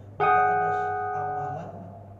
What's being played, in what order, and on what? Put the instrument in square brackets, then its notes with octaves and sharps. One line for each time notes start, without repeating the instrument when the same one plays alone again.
[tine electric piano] G#4 F#5 G5 D#6